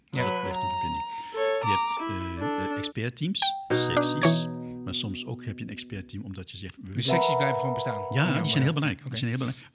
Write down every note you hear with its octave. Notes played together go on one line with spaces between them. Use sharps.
F#3 B4
A#5
A4 C#5
A#5 D6
E4
D4 A4
G5
B2 D#4
D4
E3 C#5 G#6
A#4 B4 E5 F#5 A#5 B5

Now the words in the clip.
Ja. Dus dat legt een verbinding. Je hebt eh, eh, expertteams, secties. Maar soms ook heb je een expertteam omdat je zegt... We De willen- secties blijven gewoon bestaan. ja, die zijn heel belangrijk. Die zijn heel belangrijk.